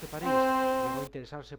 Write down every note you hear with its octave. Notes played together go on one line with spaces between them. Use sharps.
C4 C5